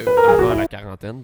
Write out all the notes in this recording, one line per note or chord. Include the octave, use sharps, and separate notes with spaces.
B4
A#4
G#4
F#4
E4